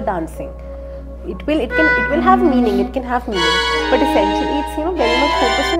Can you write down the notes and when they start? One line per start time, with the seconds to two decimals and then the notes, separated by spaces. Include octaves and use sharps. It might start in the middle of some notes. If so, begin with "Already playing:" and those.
1.71 B4
2.11 B3
3.34 A#4 B5 C#6 F#6 G#6
3.79 D#4 G#4 A#5
5.01 E4 F4 D#5 A5 C6
5.35 G4 F#5 C6 A6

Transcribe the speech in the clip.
dancing it will it can it will have meaning it can have meaning but essentially it's you know very much focused